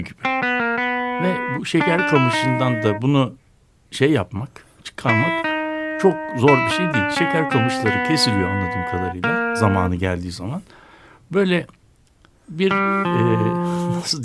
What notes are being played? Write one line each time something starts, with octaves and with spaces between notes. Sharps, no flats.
C4
B3
A#3
B3
D4
D4
E4
D#4
E4
D#4
E4
D#4
D4
C#4
C4
B3
A#3
G3
F3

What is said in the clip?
gibi. Ve bu şeker kamışından da bunu şey yapmak, çıkarmak çok zor bir şey değil. Şeker kamışları kesiliyor anladığım kadarıyla zamanı geldiği zaman. Böyle bir e, nasıl